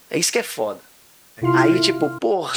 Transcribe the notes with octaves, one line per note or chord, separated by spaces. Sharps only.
B1 C3 E4 F4 C6 F6